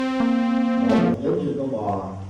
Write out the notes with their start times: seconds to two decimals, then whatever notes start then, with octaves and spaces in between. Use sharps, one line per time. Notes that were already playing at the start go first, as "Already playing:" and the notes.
Already playing: C4
0.20 A#3
0.89 A3
0.98 F3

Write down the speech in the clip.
Mỗi một dấu chân con bò